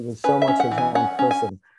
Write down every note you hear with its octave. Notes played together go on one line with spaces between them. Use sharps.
C#4 B4
E5
C#4
F#5
E3
G#5
C#4 F#5
C#4
G#5